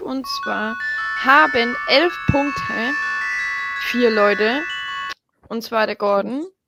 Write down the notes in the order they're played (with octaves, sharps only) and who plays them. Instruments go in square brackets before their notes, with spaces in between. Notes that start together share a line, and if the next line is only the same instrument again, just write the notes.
[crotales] C#6
F#6
C#6
A6
E6
C#7
A6
C#7
D6
E7
G#6
E7
C#6
A6
A6
F#6
B6
G#6
G#6
G#6
E7
A6
F#6
E7
F#7
C#6